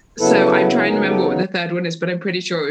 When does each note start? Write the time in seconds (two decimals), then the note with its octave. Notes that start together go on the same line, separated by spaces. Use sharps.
0.20 C#3 F#3 B3 E4 A4 B4
0.87 C#3 F#3 B3 D#4 G#4 A#4
1.09 G4 A4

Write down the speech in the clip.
so I'm trying to remember what the third one is, but I'm pretty sure it